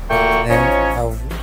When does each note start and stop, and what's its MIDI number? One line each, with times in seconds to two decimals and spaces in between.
0.10 0.41 46
0.10 0.41 57
0.10 0.41 58
0.10 0.41 66
0.10 0.41 79
0.10 0.41 85
0.50 0.92 53
0.50 0.92 61
0.50 0.92 63
0.50 0.92 73